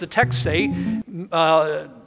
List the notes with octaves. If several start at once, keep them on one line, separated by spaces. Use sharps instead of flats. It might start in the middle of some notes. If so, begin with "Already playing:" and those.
B2
F#2
C#4
F3
A3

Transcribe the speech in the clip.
the text say? Uh,